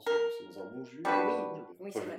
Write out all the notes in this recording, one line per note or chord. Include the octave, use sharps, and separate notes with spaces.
A#4
G3 D4 F#4 B4